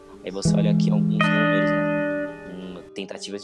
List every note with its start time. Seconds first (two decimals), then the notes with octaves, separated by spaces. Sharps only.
0.45 E3 G#3
1.21 D4 D#5